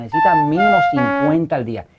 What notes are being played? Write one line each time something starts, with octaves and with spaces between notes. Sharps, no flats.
A5
F5
C#4